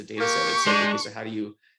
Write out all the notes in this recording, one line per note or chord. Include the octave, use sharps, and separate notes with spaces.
A#3 G4 C#6
G#3 D4